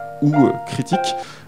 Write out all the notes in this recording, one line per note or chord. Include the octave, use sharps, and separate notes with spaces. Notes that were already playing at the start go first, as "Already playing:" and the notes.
Already playing: A#4 D5 F5
A#4 F5 A#5
F4 C5 G5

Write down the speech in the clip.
ou critique,